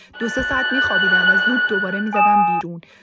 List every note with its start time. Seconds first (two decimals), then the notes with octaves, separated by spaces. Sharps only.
0.21 F#6 A6
0.70 G6
2.13 G#5 D#6 E7